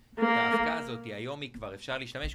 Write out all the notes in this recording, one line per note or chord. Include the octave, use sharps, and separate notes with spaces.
A#3